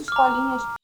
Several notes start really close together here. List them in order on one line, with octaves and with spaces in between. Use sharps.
F6 D6 A#5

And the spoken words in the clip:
escolinhas